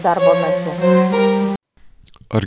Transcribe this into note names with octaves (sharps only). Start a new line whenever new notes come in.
F3 C#5
F#3 C5
G3 A#4